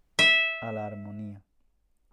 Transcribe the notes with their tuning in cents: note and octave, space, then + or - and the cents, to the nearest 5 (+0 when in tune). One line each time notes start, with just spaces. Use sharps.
E5 -10